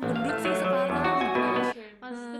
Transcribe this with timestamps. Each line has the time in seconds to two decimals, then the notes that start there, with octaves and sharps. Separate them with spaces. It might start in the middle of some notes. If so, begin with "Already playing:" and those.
0.02 A1
0.16 F5
0.29 A3
0.45 F#3
0.64 F#3
0.90 E2
1.04 F#4
1.21 G#5
1.35 B2
1.56 B3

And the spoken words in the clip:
gendut sih sekarang gitu. Maksudku